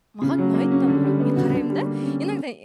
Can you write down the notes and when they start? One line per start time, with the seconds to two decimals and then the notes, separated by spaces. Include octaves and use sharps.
0.22 C#3
0.38 F#3
0.54 A#3
0.71 C#4
0.87 D3
1.04 G3
1.20 B3
1.36 F#4
1.53 D3
1.69 G3
1.86 A#3
2.03 C#4